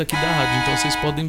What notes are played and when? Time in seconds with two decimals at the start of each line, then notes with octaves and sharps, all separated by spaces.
0.13 D#4 F#5 G#5 B5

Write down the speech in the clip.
aqui da rádio, então vocês podem